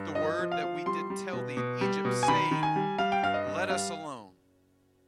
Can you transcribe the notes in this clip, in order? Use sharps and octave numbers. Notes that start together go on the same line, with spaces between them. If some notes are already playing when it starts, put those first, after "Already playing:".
Already playing: G2
F3 D#5
F3
F5
F3
G3 C6
G3
B2
B2
G3
B2
G#5
D#3 B5
D#3
G#5
G3
G3 F5
G5
G2 F5
D#5
G2
G3 F5